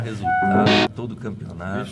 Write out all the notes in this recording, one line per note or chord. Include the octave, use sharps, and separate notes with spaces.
F#5
G2
B1 G#2 C3
D#4 F#4